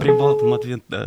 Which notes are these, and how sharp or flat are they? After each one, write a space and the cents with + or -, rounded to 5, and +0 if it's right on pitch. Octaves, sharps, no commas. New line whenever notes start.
G#4 +45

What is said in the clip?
Прибалтам ответ,